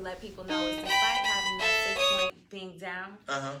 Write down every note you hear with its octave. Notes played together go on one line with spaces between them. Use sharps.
D#4
G5 B5
B5
A4 E5
C#5 D#6